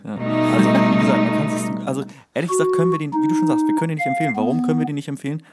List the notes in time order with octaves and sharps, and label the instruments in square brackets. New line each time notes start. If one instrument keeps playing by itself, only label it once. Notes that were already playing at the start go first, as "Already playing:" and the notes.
[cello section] B2 G3 A3 D#4
[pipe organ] F#4
D#4
F5
B3